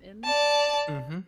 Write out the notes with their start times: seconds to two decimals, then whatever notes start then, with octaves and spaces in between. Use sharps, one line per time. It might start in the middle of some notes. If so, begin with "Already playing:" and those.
0.24 D5 A5